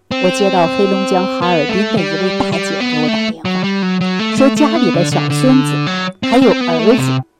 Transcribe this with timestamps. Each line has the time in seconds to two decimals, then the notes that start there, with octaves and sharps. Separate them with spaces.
0.11 C4
1.42 B3
1.69 A3
1.97 G3
2.52 G3
2.80 B3
3.08 A3
3.45 F#3
3.64 G3
3.82 F#3
4.01 F#3
4.19 A3
4.38 A3
4.57 A3
4.76 B3
4.94 D3
5.12 D3
5.30 D3
5.87 F#3
6.23 C4
6.42 C4
6.61 B3
6.79 A3
6.98 C3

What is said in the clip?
我接到黑龙江哈尔滨的一位大姐给我打电话，说家里的小孙子还有儿子